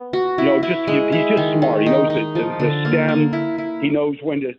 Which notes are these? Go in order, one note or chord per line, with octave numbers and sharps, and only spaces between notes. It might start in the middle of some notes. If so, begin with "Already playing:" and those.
Already playing: B3
F#4
E4
E4
G#3
E4
D#3
D#3
D#4
D#4
F3
D3
A#3
A#3
E4
E4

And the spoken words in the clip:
You know, just he, he's just smart. He knows the, the stem. He knows when to.